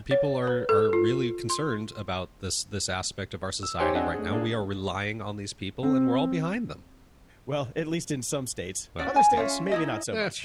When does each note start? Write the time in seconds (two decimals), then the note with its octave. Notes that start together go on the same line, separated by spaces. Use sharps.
0.11 C#5
0.47 B4
0.69 A4
0.93 F4
1.50 C6
3.63 E6
3.79 D#4 G4 C5 C#5 G#5 C6
3.95 C4 D4 D#5 F#5 G#5
4.14 A3 G#4
4.31 A#3 D4 G#4
5.83 C4
8.99 C#4 F#4 D5
9.16 G#5
9.37 C#4 F4 C#5 E5
9.72 D#4 E4 D#5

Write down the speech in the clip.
people are are really concerned about this this aspect of our society right now. We are relying on these people and we're all behind them. Well, at least in some states. Well, Other states, maybe not so Yes, much.